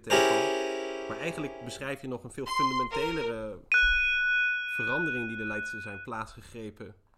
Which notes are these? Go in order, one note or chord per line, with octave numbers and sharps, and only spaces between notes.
C#4 E4 G4 G#4 A#4 C5
C6
A#4
F#6 D#7